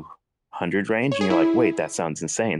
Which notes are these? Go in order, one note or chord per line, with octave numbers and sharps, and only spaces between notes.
C#5
G#4
E4